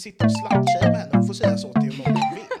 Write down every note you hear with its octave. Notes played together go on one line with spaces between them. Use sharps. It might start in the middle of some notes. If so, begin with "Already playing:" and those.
A2 A3 D5
A5
C3 G3 A#3 G5
F5
A2 F3 A#3 D#5
A#2 G3 A#3
A2 G3 A#3 D5
D3 A3
D3 A3 F5
A5
G5